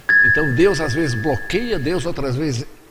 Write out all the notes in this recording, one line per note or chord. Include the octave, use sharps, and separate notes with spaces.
G#6 A6